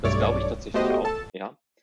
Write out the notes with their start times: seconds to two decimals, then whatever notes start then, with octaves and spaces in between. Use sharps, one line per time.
0.04 B1 G2 A3 C#5 D5 D6
0.74 A3 B3 F#4 G4 C5 D#5
1.05 A4 A5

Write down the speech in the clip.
Das glaube ich tatsächlich auch, ja.